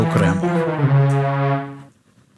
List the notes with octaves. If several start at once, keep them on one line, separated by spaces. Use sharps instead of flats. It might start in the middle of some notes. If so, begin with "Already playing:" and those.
Already playing: E3
F3
E3
D#3
D3
C3
C#3